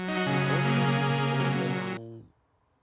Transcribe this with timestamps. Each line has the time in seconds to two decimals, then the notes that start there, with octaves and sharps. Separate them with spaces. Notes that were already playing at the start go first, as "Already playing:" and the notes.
Already playing: F#3
0.08 D#4
0.17 F#4
0.26 C#3 G#4
0.64 A#3
1.01 C#3
1.39 F#3